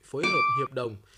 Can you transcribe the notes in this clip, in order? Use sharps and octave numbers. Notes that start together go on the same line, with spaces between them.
D6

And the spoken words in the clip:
phối hợp hiệp đồng